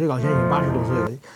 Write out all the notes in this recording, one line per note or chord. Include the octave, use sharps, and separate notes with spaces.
F3 A3
F2
E3
F1
F3